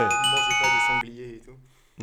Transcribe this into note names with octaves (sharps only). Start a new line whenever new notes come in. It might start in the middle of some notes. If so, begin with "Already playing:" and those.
Already playing: G#5 D#6 F#6
D#7
F#7
D#7
C#7
A#5 F#6 C#7